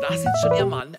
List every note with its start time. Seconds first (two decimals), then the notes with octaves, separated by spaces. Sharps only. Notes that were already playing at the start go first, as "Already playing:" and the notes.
Already playing: C#5
0.10 E3
0.26 A2 F#5
0.34 E5
0.43 E3 D5
0.51 B4
0.59 B2 G4